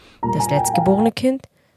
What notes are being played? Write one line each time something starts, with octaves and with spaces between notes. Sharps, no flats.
A#2 G3 A#3 A#5
G#5
G5
F5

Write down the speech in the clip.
Das letztgeborene Kind,